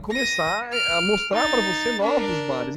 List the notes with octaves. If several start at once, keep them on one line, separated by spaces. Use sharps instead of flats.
A#6 D#7
F6 D7
D#4 A6
D4 A#4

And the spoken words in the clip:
começar a mostrar para você novos bares.